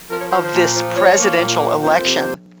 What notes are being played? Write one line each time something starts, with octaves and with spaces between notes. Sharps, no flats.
F3 A#4
C#5
F3 C5
C5
A#2
F3
F3 C#5
A#3
A#2
A#3
F2 C5
C3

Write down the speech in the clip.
of this presidential election